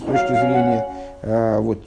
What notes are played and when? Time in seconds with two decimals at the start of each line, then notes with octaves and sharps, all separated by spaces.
0.13 F#3 F5
0.34 F5
0.40 C#4
0.53 F#5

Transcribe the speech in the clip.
с точки зрения Э, вот,